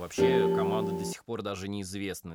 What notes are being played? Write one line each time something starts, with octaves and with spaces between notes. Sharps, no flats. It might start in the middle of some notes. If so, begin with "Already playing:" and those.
F3 A#3 C#4 D4 G4